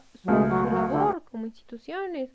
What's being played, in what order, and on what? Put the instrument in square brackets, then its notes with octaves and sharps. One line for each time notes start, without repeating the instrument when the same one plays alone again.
[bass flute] F#3
[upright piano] C#2 B2 A3 [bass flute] G#3
[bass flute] F#3
F#3
D3